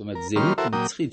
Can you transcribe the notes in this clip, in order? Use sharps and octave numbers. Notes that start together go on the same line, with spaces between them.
A#4
D#3 G3 A#3 C#4 C6 F6
E4 F#4 A4 A#4 C5 E5
A#2 F#3 A#3 G5 D#6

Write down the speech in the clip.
אומרת זהות נצחית